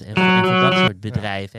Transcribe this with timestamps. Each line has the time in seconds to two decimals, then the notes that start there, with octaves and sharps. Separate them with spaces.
0.17 F#3
0.44 F#3
0.72 F#3